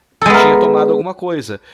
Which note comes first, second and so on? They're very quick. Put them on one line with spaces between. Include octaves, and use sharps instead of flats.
A4 G#3 B3 A#4